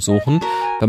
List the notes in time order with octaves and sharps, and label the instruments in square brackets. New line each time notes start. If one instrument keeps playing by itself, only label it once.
[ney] D#5
A5
[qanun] F#4 A#4
[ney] G#5